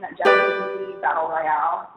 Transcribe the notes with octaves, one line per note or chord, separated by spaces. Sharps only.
G4 B4 D5